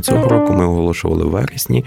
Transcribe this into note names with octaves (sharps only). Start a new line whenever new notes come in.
C4
D#4
C5
D4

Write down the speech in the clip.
Цього року ми оголошували в вересні.